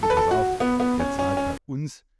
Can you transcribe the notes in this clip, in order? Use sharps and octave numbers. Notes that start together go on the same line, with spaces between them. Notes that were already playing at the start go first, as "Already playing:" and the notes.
A4
B4
A4
F#4
B3
B3
C#4
C#4
C#4